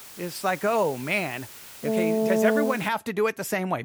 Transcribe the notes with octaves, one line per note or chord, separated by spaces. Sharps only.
A3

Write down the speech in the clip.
it's like, oh man. Okay. Does everyone have to do it the same way?